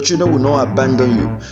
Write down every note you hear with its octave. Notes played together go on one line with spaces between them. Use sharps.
D4
A2 C4
A2
C4
A2
A2 F3
A2
G3
A2